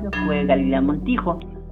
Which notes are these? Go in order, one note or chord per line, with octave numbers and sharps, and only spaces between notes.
F#3 D4 B5 G#6